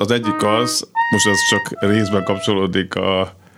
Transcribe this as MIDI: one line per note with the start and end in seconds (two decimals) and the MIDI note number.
0.24 0.73 63
0.96 1.64 82
1.78 2.49 76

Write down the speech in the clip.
Az egyik az, most ez csak részben kapcsolódik a,